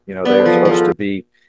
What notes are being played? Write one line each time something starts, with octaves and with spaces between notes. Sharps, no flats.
B3 B4 D5
A4 C5
F3
G#4 B4
F3
F4 A4